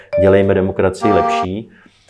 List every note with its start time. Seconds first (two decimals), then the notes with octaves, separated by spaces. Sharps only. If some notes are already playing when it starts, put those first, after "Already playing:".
0.13 D5
1.02 A#3 G4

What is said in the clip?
dělejme demokracii lepší.